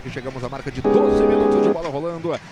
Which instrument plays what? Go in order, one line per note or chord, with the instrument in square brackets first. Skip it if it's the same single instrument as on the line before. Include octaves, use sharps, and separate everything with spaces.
[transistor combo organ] G#3 B3 C#4 D#4 G4 G#4